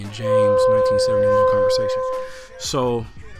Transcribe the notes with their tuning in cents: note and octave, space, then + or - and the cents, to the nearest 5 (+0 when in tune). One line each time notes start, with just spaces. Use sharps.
C5 -25